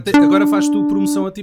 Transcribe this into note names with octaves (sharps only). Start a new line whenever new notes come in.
D4